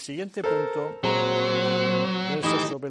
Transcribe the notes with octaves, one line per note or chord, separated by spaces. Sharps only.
A4 A#4 C5
A#2 F#3 G#3 C4 C5 A#5
A2 E3 D#4 G4 D#5 D#6